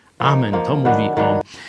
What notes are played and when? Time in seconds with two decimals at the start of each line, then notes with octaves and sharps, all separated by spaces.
0.20 F3 A#3 D#4
0.52 F3 A#3 D#4
0.85 D#3 F#3 B3 D4
1.17 D#3 F#3 B3 D4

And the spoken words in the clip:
Amen. To mówi o